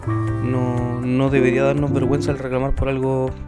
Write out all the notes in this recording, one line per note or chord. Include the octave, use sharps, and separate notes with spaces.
A2 E4 C#6 D6 A#6
A3 F4 C5
G#2 D#3 B3 C#4 F4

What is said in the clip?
No, no debería darnos vergüenza el reclamar por algo